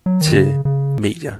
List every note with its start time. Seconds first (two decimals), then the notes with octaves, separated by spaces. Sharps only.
0.06 F#3
0.21 D#3
0.36 C#3
0.65 C#3